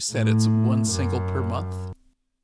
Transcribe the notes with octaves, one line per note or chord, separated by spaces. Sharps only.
A2
F#2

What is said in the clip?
said it's one single per month?